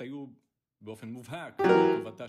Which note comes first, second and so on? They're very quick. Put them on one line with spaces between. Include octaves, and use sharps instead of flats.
G4 F#3 A#4 E3